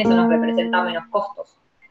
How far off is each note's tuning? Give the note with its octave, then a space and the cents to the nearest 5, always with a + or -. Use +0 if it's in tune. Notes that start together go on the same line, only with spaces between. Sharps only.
A#3 -20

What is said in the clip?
eso nos representa menos costos.